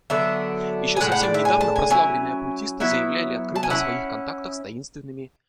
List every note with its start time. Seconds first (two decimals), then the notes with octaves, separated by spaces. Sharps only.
0.10 D3 F#3 B3 D4 E5
0.97 G#5
1.00 A2 G#3 D4 F#5
1.12 F#5
1.23 D5
1.34 E5
1.45 G#5
1.61 A5
1.76 G#5
1.90 F#3 C#4 E4 G#5
2.80 F#3 B3 E4 E5
3.56 A5
3.63 G#5
3.70 F#3 C#4 E4 F#5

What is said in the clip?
Еще совсем недавно прославленные оккультисты заявляли открыто о своих контактах с таинственными